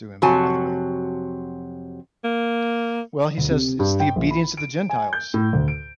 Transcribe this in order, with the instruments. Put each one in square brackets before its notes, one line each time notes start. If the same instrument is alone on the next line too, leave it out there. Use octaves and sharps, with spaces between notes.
[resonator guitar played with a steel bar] F2 C3 F#3 F#4 G#5 A5
[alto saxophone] A#3
[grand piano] D2
C3
G2
G5
A#1
B5
D7
G#5
G6
A2
D2
D7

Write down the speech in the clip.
through him, by the way? Well, he says it's the obedience of the Gentiles.